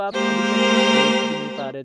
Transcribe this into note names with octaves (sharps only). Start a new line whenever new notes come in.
G#3 A#3 G4 A#4 C5